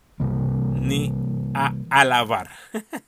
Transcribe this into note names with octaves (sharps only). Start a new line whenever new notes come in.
C3 E3 G3 A#3